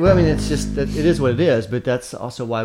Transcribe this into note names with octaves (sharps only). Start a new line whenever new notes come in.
D#1 G#1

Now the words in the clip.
Well, I mean, it's just that it is what it is, but that's also why